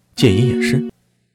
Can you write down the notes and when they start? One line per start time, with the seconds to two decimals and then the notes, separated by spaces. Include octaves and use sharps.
0.18 A#3 F#4